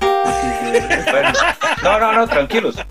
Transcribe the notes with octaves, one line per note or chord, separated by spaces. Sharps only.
G4 A#4 F5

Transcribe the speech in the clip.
Así que Bueno, no, no, no, tranquilos.